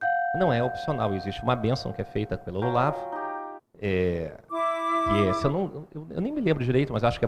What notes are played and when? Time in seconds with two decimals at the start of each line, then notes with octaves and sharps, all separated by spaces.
0.01 F5 F#5 G6
2.61 F#3 F4 G5 G#5
3.12 D#4 G4
4.50 E4 D6